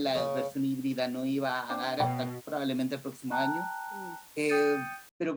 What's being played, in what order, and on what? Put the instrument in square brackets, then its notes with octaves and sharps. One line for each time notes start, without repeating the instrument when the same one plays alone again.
[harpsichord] C#3
[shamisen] C4 D4 F5
[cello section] B2 [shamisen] C#5 F#5 G5
[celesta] G5 A5 A#5 F#6
G5 D#6 G6 A6 C#7 D#7